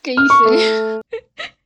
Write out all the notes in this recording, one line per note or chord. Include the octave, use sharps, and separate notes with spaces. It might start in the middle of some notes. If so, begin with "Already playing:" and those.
F6
C#6
A3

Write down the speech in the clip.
que hice.